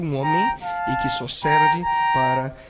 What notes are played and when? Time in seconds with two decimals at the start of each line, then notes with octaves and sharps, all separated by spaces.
0.23 G5 A#5
0.63 F5 A5
1.44 G5 A#5
1.84 G5 A#5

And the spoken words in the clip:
um homem e que só serve para